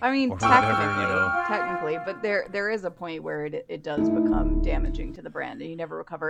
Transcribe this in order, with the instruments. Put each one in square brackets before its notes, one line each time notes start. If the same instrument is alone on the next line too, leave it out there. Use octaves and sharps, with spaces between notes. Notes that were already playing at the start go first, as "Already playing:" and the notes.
[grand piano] G5 C#6 E6 [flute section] F6
[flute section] F4
[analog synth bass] A3 [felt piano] D#4 E4
[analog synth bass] D1